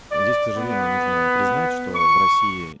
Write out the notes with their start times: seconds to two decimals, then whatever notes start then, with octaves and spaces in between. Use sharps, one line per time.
0.11 D5
0.57 B3
1.96 C#6